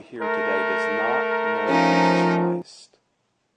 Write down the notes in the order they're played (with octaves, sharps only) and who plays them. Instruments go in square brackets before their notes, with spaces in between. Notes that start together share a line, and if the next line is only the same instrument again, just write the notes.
[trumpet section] A3 A#4
[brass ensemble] F3 [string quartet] C#4 D#4